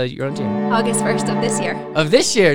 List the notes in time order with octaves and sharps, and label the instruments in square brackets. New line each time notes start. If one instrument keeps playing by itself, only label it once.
[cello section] D3 G#3 A#3 F#4 A4